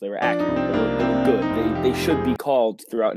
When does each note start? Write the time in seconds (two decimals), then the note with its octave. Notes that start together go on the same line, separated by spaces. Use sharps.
0.22 F3 D4
0.40 D#4
0.48 C2
0.56 C4
0.73 C2 A#3
0.99 C3 C4
1.25 C3 C4
1.42 D#4
1.50 F1
1.59 F4
1.75 F3 G4
1.93 G4
2.02 F2
2.10 G#4